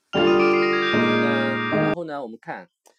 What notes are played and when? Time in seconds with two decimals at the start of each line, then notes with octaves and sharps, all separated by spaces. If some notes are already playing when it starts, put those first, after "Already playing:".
0.13 D3 G3 D4 F4 F6 F7
0.27 D#6 D#7
0.39 D6 D7
0.53 C7
0.62 A#6
0.73 G#6
0.82 G6
0.93 A#2 G#3 D#4
1.71 D#3 G#3 D#4 D#6